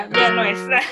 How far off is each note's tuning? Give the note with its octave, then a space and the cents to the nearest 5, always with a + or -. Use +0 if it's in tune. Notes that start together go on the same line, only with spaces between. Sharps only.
F#3 -15 A#4 +0